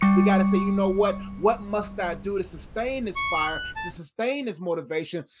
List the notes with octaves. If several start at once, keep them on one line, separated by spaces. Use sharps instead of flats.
G3 C#6 C#7
C#6
F#6
A5